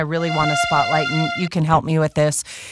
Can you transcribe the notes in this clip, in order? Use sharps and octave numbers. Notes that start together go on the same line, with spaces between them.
F5